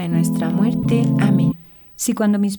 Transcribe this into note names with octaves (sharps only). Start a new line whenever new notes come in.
E3 G#3 B3
C#3 E3 A3 C4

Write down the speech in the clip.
de nuestra muerte. Amén. Si cuando mis